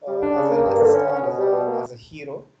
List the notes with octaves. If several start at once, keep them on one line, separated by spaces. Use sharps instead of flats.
G3
D4
C#3
A#3
G2
D3
C#4
C#4
B2
G3
B2
A#3